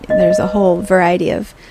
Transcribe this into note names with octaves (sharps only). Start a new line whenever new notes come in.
D#5
D#5
D#5
B4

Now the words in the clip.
There's a whole variety of